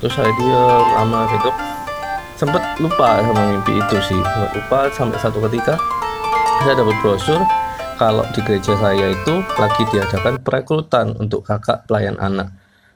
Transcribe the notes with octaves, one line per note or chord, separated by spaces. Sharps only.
C4
C6
A4
C4 D6
C6
A#5
A4 C6
D6
C4 C6
D6
D4 F5
D4
G5
F4
D4 F5
E5
F5
F4
D5
D4
G4 E5
D4
F5
E5
D4 F5
D5
G4 E5
A3
A3
E4 F5
A#3
G5
A#3
D6
C6
A4 A#5
D6
A#3 C6
A#5
E4
C4 C6
C4
G5
A5
C4
C4 E5
C4
F5
C4
D4 D5
A3
C5
A3
D5
A4 C5
D5
E5
A4
C5
A#4
A3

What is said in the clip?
Terus saya diam lama gitu sempat lupa sama mimpi itu sih. Sempat lupa sampai satu ketika saya dapat brosur kalau di gereja saya itu lagi diadakan perekrutan untuk kakak pelayan anak.